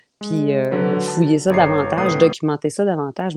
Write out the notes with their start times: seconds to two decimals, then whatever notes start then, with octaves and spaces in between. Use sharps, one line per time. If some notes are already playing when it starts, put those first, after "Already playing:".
0.21 G#3
0.71 D3 F#3 B4
1.08 A5
1.50 G1 C#5 A#5 C7
1.96 C2 A2 B4 D#6 C7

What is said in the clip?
puis, fouiller ça davantage, documenter ça davantage.